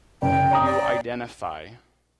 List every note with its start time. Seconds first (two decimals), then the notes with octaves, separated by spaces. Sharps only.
0.22 F#1 G5
0.51 C#5 A#5 D#6
0.65 D5